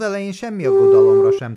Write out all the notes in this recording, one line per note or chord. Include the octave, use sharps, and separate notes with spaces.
G4